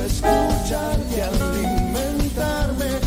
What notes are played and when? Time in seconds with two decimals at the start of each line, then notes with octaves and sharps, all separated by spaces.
0.22 D#4 G4 G#4 E5
1.40 C#4
1.64 F#5